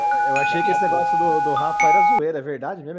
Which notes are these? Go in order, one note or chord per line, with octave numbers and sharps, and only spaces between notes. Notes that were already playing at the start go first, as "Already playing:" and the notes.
Already playing: G#5
F#6
F#6 D#7
G#5
G#5
G#5
F#6
D#6
G#5 C#7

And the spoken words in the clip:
eu, achei que esse negócio do, do Rafa era zoeira, é verdade mesmo?